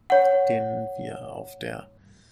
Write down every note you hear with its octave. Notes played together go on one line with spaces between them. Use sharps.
C#5 F#5